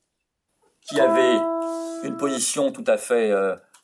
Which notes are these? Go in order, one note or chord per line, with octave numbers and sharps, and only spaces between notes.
E4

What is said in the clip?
qui avait une position tout à fait euh,